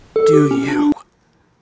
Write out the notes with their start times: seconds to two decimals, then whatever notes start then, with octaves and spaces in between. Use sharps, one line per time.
0.16 A4
0.33 G4
0.51 C#4
0.68 D4